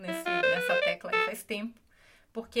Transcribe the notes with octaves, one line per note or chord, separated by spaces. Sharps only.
E4
F4
C5
B4
C5
D5
A4